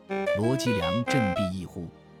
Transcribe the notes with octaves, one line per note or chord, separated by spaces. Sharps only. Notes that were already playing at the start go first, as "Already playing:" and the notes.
G3
D5
E4
B4
C#5
C4
E5